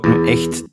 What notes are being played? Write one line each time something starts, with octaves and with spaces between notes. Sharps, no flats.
E2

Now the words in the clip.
ik nu echt